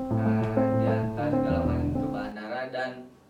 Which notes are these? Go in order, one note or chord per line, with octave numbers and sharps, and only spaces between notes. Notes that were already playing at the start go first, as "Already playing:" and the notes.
Already playing: C4
A2
A3
A2
C4
A2
A3
A2
D3
C4
E2
E1
D3
C4